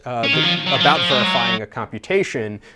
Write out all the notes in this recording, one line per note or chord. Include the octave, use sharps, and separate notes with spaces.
C#4
D#3
F3
F#3
D#3
F3
F3
G#3
F#3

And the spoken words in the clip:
uh, the, about verifying a computation,